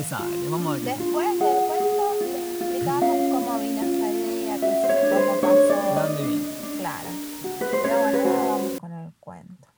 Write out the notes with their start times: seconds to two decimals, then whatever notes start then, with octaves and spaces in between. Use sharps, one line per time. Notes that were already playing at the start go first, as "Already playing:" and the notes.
Already playing: F5
0.19 F4
0.60 D4
1.00 F4
1.40 G#4 F#5
1.80 G#4
2.21 F4
2.61 F4
3.01 C#4 F5
3.42 C#4
3.82 F4
4.22 C#4
4.62 F#4 E5
4.83 C5
4.89 C#5
5.03 D4
5.11 B4
5.16 C5
5.43 D4 C#5
5.70 D5
5.83 D4
5.96 D#5
6.23 D4
6.63 D4
7.04 A#4
7.44 F#4
7.61 B4
7.73 C5
7.84 C#4 C#5
8.13 B4
8.25 F#4 C5